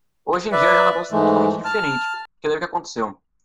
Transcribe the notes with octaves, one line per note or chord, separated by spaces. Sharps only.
B4 D5 E5
G#2 E3 G#3 A3
A5 F6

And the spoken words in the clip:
Hoje em dia já é um negócio totalmente diferente. Porque daí o que aconteceu?